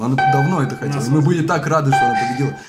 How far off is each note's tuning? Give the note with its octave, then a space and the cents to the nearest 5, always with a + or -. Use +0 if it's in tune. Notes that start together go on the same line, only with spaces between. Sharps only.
G5 -30
G5 -10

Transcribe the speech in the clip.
Но она давно это хотела. И мы были так рады, что она победила.